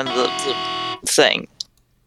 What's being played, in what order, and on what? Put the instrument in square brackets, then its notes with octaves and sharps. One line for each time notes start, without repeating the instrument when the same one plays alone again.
[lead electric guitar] E4 F#4